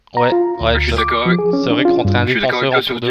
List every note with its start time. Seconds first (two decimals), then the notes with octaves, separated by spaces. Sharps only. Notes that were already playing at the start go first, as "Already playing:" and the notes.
0.17 A#5
0.32 F4
0.61 D2
0.98 D6
1.26 F3
1.39 G#4
1.53 C#4
1.70 D4
1.85 F4
2.05 G2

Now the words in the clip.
Ouais, ouais, je suis d'accord avec, c'est vrai que rentrer un défenseur en sur de